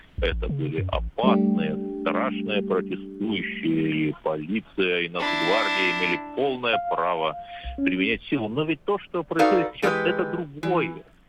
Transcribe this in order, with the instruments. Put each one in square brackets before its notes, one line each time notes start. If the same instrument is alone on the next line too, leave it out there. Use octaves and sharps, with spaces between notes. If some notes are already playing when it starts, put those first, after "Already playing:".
[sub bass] A1
A1
C#3
F#2
A1
[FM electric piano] G3 A3 D4 G4
[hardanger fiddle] D4 E4
[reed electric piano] F5
C#4
[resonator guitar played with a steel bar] D#4 F#4 A4 B4 D5 F5
E3 G#3 A#3 D4 G4 B4
E3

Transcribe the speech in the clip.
Это были опасные, страшные протестующие, и полиция, и Нацгвардия имели полное право применять силу. Но ведь то, что происходит сейчас, это другое.